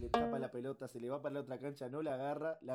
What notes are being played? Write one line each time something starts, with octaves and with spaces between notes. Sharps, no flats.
A#3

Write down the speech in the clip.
le escapa la pelota, se le va para la otra cancha, no la agarra, la